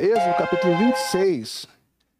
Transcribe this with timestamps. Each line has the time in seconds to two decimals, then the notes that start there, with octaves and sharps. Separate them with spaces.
0.16 C5 F5 G#5